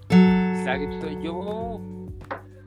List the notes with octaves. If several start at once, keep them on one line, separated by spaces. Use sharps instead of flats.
F#3 A4